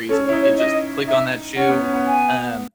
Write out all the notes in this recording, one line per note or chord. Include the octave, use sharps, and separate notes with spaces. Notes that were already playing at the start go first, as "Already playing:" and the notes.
C#4 A4
C#5
E4
D#4
C#5
D#5
D#4 E5
C#4 F#5
B3
C#4
B3
G#5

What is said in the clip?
easy. It just you click on that shoe, um,